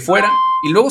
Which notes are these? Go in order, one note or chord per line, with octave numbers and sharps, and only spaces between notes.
E6
G5
C6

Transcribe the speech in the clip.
fuera, y luego